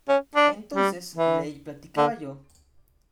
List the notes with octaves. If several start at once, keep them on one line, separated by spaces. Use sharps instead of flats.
C#4
D4
G3
E3
D3